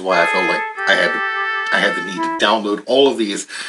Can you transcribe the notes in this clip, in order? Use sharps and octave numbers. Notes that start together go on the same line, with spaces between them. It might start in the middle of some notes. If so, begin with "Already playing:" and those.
G#4 A4
G4 A4
E4